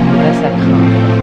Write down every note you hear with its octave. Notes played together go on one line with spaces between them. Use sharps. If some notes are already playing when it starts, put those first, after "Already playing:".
Already playing: C3 F3 A#3 C#4
A2 F3 A3 C4